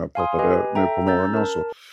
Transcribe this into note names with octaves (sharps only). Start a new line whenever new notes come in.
F5 G#5 C6 D#6
G4 B4 D#5 G#5
A4 E5 G5 A#5
C#4 A#5 E6 G6 A6
A#4 A5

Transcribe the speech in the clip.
jag pratade nu på morgonen. Så,